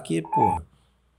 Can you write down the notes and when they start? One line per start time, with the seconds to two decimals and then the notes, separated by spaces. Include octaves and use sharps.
0.25 A#5
0.33 A5
0.40 G#5 A#5